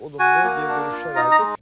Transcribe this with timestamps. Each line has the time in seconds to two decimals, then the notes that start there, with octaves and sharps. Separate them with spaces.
0.19 F#4 G#5
0.44 A#3
0.68 D4
0.92 F4
1.16 D#4 A#5
1.31 A#5
1.40 G#3